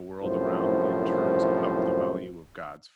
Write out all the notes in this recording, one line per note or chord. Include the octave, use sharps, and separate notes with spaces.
C2 F#2 A2 F3 C5